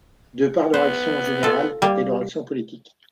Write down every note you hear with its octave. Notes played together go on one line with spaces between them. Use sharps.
B3 C5
F4 A4
G3 A#3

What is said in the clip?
de par leur action en général et leur action politique.